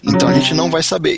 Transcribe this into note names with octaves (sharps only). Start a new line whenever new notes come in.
C#3
F#3
C#3
F#3
C3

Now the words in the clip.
Então a gente não vai saber.